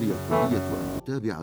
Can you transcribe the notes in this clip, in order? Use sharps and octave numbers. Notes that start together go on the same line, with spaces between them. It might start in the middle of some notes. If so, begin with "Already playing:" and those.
Already playing: C#3
F#2
F#2 E3 A3
F#2
F#1